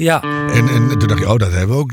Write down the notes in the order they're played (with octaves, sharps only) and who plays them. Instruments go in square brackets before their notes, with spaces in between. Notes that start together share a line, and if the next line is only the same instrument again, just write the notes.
[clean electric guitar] D3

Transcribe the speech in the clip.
Ja, En, en toen dacht je, oh, dat hebben we ook.